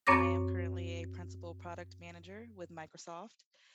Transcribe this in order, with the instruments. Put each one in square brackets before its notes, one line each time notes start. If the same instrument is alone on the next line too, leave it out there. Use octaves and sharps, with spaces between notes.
[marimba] F#2 C4 C#5 C#6 D6 A#6